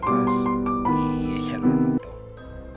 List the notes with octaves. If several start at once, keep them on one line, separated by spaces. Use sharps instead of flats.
C6
B2 G3 B3 D6
C6
C6
D6
D#3 B3 B5
C3 D#3 B3